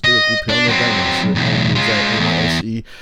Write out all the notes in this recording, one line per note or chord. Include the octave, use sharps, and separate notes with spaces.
D#5
D4
F#3 C4
B1 E2
G#3 F4
E2